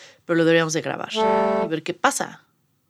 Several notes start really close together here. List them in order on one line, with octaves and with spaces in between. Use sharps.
A3 A4 G3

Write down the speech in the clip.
pero lo deberíamos de grabar y ver qué pasa.